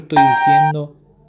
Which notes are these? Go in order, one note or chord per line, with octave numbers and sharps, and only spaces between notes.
G5 A#5